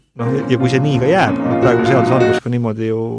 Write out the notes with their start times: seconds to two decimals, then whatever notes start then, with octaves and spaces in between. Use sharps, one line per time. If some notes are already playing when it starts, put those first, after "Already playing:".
0.19 A#3
0.25 A#2 C4
0.42 A#2 C#4
0.60 A#1 F4
0.77 A#2
0.94 A#1
1.11 A#1
1.16 C4
1.28 A#2 C#4
1.40 D#4
1.46 A#2
1.51 F4
1.62 A#1 F#4
1.79 A#1
1.85 F4
1.96 A#2
2.07 D#4
2.13 A#2
2.20 F#4